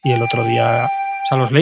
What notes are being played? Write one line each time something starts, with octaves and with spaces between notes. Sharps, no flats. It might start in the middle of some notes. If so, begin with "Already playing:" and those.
G5